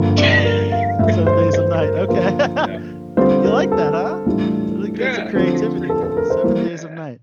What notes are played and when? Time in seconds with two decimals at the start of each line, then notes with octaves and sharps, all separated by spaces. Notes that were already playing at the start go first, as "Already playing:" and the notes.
Already playing: G2 D3 F3 A#3
0.18 D5
0.45 A#4
0.72 F5
0.99 G2 F3 A3 E5
1.27 C5
1.53 C5
1.81 A#4
2.08 D3 F3 A#3 F4 A#4
3.17 D3 G3 C4 F4 C5
3.44 A#4
3.72 A4
4.26 A2 E3 G3 D4 F4
5.35 D3 F3 C4
5.89 A4
6.03 A4
6.17 A#4
6.30 C5
6.44 E3 G3 A#3